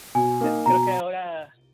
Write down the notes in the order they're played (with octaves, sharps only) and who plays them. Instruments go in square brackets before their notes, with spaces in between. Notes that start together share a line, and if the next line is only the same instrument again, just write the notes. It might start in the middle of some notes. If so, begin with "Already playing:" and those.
[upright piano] B2 [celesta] G#5
[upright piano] A#3 D#4
[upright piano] B2 [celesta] A#5